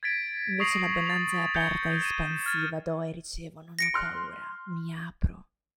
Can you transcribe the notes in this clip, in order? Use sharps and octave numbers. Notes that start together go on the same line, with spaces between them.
G#6 A6 B6 D7
C#6 D#6 A#6 C7 F7 F#7
A6 C7 F7
G6 G#6 C#7 G7
D#7 E7
F6 G#6 A6
A#6 C#7 D7
C6 F6 F#6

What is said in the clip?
Invece l'abbondanza è aperta e espansiva, do e ricevo, non ho paura, mi apro